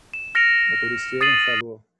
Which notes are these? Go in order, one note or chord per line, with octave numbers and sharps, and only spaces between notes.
E7
F6 A#6 C#7 D7 F7
D#6 A6 C7 D#7 F#7